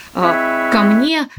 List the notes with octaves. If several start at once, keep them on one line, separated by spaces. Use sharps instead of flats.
G#3 C4 E4 B4 C#5 E5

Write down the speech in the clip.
э, ко мне,